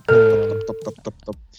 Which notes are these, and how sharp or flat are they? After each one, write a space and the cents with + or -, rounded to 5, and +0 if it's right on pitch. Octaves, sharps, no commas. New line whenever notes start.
A4 +25